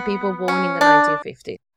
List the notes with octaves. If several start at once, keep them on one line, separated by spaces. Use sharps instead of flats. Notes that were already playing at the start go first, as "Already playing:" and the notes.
Already playing: B3
C#4
D4